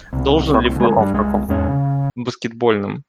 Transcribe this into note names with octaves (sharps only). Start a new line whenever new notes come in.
C2
D3 G#3
G2 F#3 G3
C2 G#3
E2 G#2 G#3 C#4
C#3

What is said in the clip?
должен ли был в каком? Баскетбольным.